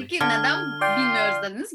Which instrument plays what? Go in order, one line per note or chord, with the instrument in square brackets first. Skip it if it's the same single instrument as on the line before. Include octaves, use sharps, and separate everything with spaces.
[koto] D3 [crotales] F6 [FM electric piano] G#6
[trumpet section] F4 C6 [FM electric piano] D5 G5